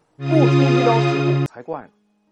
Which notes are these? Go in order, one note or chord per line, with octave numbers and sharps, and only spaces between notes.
C#3 F4 D#6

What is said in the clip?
不出医疗事故才怪呢！